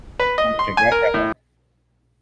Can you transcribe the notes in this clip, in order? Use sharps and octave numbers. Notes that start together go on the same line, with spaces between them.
B4
D#5
C6
G#5
A#4
A2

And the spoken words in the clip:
Muchas gracias.